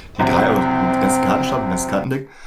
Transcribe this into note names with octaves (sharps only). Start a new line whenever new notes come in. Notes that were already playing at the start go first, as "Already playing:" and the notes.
C2 C3 F#3 C4